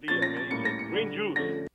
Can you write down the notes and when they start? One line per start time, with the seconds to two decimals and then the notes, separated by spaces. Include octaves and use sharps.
0.08 A#2 F3 C#4 A6
0.22 A#6
0.37 A6
0.51 A2 G3 A#3 C#4 C#7
0.65 A#6
0.79 C#7
0.94 D3 G3 D4
1.36 D3 F3 A3 C#4 A#6